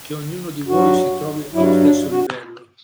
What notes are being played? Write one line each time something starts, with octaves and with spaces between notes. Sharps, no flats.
G2 F#3 F#4
G2 F#3 E4
D4
F#4